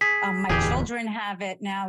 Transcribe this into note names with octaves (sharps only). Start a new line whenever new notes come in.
G#4 B6
D1 E2 E3 G4 G#4